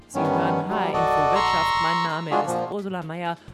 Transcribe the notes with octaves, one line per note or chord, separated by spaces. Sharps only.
G2 D#3 B3 C#4
F#3 G3
F#4 A4 D5 D#5
A#5 C6 C#6 E6
G#3 D4 F4 F#4 G#4
A#2 F3